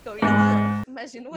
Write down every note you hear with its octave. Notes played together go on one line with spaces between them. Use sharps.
G#2